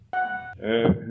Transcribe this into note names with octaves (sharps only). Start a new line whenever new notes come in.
F#5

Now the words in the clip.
Uh,